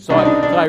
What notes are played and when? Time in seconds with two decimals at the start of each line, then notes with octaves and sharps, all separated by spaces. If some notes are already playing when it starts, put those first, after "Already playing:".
0.10 C2 C3 D#3 D4
0.18 D#4
0.25 D4
0.43 D4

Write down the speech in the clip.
so I, so I